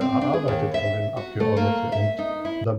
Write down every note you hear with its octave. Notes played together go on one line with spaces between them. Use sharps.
C4
D4
G#4
D#2
E5
F#4
A3
A#3
E5
D#4
E4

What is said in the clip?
erarbeitet von den Abgeordneten. Und dann